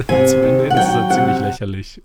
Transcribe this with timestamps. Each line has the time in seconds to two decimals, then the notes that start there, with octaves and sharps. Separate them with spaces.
0.09 C3 G#5
0.43 D#3
0.70 F#5
0.76 F#3 G5
1.10 C3 F#5